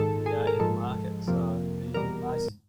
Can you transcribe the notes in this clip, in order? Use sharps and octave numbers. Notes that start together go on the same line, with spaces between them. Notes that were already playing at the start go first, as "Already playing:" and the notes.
Already playing: G#2 D#3 G#3 A4
G#4
A#4
G#2 F3 G#3 A4
F2 C3 F3 A#3
E2 B2 G3 A#4